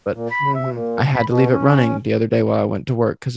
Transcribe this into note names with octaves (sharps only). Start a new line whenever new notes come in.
A#2
B5
E5
A#2
B5
B2
C#4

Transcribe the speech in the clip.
But mm-hmm. I had to leave it running the other day while I went to work because